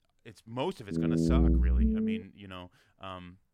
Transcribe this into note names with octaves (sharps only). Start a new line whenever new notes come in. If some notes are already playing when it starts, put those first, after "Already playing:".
E2
B1
A3